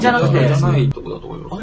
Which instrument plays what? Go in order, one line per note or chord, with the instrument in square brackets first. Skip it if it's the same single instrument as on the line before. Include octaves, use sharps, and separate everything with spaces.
[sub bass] C#3